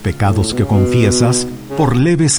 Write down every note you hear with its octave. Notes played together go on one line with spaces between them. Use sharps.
A2
B2
C#3
B2
C#3